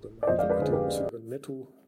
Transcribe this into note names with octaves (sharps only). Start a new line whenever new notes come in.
D5
F2 C5 D#5
D5 F5
G#3
B4 D5
D3 G#4 C5
F2 G4 B4